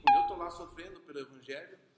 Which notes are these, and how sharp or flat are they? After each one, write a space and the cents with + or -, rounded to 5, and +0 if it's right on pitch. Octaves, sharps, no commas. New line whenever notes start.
G#5 -35